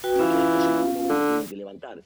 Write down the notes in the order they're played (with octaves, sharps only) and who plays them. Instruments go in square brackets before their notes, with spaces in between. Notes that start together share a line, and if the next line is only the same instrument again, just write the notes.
[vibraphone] F#4 B4 G5
[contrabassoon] E3 [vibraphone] C#4 F4 F5
[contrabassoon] D3